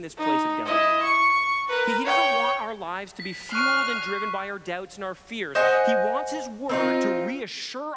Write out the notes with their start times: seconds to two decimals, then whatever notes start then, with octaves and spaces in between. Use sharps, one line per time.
0.18 D#4
0.65 E4 D#5
1.02 C#6
1.68 A#4 B4
2.04 C#5 G5
3.20 B6
3.51 C#6 F6 F#6 C7
5.55 C5 D#5 F#5 G#5
6.69 C4 D#4 F4